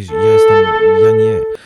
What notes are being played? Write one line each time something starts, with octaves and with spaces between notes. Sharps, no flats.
A4